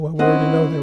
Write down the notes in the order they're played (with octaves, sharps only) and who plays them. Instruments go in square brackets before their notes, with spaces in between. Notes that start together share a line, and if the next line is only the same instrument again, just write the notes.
[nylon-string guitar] C4 D#5 F#5 [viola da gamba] C#4 E4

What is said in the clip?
Well, we already know that.